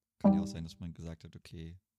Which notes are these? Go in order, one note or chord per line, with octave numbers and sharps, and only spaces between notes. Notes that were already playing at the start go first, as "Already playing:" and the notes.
G#2 G3